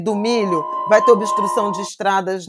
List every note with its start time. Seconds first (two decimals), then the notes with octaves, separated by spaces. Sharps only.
0.08 B3 A#5
0.24 G#3 B5
0.40 C6
0.51 F4
0.56 B5
0.72 D4 B5
0.93 D4 C6
1.14 G#3 B5
1.25 B5
1.36 F3 A#5
1.57 F3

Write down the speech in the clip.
do milho vai ter obstrução de estradas